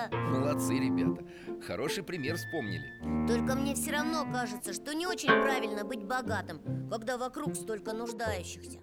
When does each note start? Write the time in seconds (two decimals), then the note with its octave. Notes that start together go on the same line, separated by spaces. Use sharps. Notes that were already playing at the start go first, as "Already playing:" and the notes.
0.12 F2 A#2
2.17 A6
3.02 D#2
3.94 B3
5.28 G#3 A3 C4 C#4 G4 D5